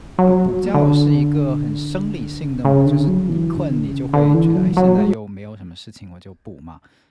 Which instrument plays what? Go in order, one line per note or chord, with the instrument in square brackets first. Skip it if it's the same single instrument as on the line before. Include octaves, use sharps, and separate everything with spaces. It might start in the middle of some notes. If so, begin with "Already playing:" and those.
[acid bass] F#3
D3
C#3
C#3
D3
F#3
E3
D3
C#3
D3
E3
F#3
F#3
G#3